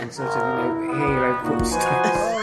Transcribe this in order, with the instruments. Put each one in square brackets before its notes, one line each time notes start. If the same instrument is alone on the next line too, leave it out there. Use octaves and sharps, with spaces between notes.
[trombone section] G#1 A#4
[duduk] E4
[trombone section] C3 G3 B3
[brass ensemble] A#2 F#4 [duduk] D#4
[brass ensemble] F3 C5 G#5 [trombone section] D#4 F#4 [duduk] B4